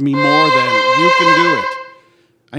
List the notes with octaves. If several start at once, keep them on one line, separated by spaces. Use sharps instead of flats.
C5
C5